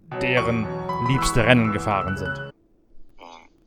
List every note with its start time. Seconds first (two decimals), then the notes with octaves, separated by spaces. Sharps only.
0.11 B2 F#3 C#4
0.37 E2 C#6
0.63 B2 F#3 C#4
0.89 E2 B5
1.06 B5
1.14 E3 G#3 B3 E6
1.22 C#6
1.39 E2 C#6
1.65 E3 G#3 B3 E6
1.90 C#2 E6
2.01 E6
2.08 F#6
2.16 C#3 G#3 C#4
2.25 F#6